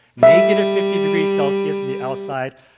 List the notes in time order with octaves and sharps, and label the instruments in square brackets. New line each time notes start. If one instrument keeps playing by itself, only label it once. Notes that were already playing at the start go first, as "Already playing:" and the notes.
[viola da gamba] G3 [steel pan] E5